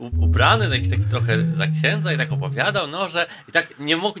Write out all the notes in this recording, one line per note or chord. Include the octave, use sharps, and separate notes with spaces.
E2
G#2
A#2
F#2
G#2
A#2
E3
D#3
C#3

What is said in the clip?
ubrany, jakiś taki trochę za księdza i tak opowiadał, no, że i tak nie mógł,